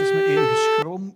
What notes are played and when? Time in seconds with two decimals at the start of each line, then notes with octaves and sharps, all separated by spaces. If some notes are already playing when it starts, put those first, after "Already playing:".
Already playing: G4
0.36 A4